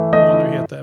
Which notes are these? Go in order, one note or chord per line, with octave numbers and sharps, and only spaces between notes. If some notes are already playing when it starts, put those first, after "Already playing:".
Already playing: E3 A3
A3 D#5
E4